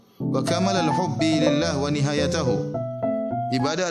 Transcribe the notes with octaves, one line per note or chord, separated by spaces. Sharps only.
C3 E3 A3 D4
A2 E5
F5
E3 B3 G#5
A5
A2
E5
E3 E5
B3 C5
D5
F2
D3 G#3
F2 C5
D3 G#3 B4
B2 E5
A3 C4 E5
B2 F5
C4 G#5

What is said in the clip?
wa kamal al-hubbi lillah wa nihayatahu. Ibadah